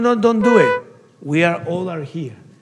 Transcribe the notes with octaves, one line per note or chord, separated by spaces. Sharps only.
B4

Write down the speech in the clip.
no, don't do it. We are all are here.